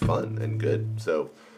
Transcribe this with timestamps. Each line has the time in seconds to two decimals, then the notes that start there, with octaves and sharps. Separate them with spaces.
0.02 A2 E4